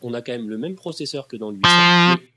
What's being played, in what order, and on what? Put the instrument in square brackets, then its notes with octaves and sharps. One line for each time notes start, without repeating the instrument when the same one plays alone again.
[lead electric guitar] F3